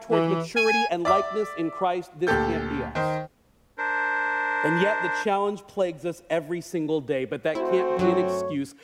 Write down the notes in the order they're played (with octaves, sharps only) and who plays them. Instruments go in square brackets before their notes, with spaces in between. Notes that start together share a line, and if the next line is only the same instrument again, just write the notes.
[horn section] E3
G#5
[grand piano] D5 E5 D6
D2 A#2 G4 A4 G6
D#3 C5
[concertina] D4 A#4 C5
[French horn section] A3 C4 F#4 [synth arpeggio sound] E4 [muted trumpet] C5
[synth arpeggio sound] G2 F#3 [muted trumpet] C#5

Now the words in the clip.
towards maturity and likeness in Christ, this can't be us. And yet, the challenge plagues us every single day, but that can't be an excuse.